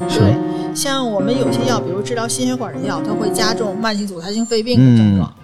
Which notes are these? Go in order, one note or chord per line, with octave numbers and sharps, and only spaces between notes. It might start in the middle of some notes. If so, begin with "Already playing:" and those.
Already playing: D#3 F3 F#3 D#4 F4 F#4
D#3 D#4
C#3 C#4
C3 C4
A#2 A#3
C3 C4
C4
C#3 C#4
D#3 D#4
F3 F4
F#3 F#4
F#3 F#4